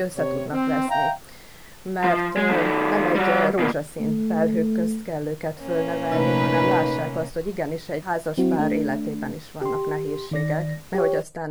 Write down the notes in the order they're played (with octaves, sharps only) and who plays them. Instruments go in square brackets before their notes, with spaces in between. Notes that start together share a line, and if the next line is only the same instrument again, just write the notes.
[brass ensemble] C3 C#5
C4
E5 F5 G5 A#5
[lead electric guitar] F3
G#3
D#3 A3
G3 F#4
B2 A#3
[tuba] A3
[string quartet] A#2 A#3 C#4
[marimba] C3 A3 [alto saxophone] D#4 [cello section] B4
[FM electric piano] F#3 C4 E4 F#4
A3 D4
G4 C6
D#3 D5 A#6
G4 C#5